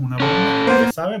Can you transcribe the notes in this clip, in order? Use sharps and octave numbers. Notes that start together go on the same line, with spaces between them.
C#4 A4
A#3 B3 C5